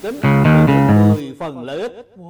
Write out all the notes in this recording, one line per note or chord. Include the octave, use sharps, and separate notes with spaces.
C#2 C#3
D#2 D#3
C#2 C#3
G#2